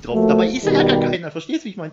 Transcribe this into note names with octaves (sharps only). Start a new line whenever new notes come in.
F3 A3 A#3 F#4
B2 D#3 G3 G4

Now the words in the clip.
drauf. Dabei ist er ja gar keiner, verstehst du, wie ich meine?